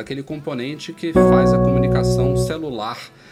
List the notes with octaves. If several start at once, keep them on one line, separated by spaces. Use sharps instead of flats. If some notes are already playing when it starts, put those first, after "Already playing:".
B1 B2 F#4 C#5